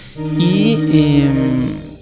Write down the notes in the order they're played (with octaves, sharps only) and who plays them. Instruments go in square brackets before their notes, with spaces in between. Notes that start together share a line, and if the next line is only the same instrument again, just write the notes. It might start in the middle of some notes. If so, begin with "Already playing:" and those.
[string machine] D#3 D4 D#4 A#4 D#5